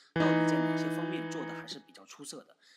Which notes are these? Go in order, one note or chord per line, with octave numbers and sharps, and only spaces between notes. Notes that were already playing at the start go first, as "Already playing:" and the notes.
E3 D#4